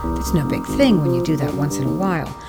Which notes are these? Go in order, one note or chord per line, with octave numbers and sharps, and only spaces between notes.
E2
F#1
F1
G#1
D2
F3
B1
D3
F#2
G2
D#2
D#1